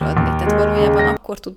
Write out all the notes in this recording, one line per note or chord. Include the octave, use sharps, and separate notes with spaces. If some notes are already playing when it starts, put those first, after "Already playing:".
Already playing: D#2
D#2
G#3
C#3
A#6